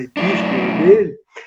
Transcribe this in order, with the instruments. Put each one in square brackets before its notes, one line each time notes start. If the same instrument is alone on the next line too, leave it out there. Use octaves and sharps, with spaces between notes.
[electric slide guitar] F#2 A2 D4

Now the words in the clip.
epístola dele